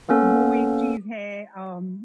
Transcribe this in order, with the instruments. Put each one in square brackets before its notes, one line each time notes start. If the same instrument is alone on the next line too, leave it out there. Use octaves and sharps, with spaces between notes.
[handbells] A#3 B3 C#4 A4